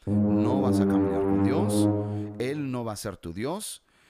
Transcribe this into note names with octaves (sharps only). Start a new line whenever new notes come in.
G2
G#2
G2
G#2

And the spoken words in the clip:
no vas a caminar con Dios, Él no va a ser tu Dios,